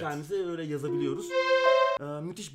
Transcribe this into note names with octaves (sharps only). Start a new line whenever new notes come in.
F4
C5
C#5 E5 C6